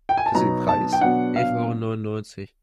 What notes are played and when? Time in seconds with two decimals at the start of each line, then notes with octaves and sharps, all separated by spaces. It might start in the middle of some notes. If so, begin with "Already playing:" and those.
0.09 G5
0.17 G#5
0.26 A5
0.34 B2 F#3 B3 D#4 A#5
0.69 A5
0.93 G5
1.01 B2 F#3 B3 D4 F#5
1.36 F5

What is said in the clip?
kostet den Preis? 11,99 Euro.